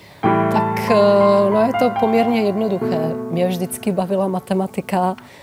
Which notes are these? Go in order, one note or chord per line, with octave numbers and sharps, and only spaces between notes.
A2 E3 G3 G5
A5
C6
C6
B5
F5
G5
F5
B2 A3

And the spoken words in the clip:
Tak eh, no je to poměrně jednoduché. Mě vždycky bavila matematika.